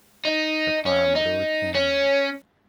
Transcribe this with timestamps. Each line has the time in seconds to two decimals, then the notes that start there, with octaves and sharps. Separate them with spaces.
0.25 D#4
0.86 C#4
1.16 D#4
1.75 C#4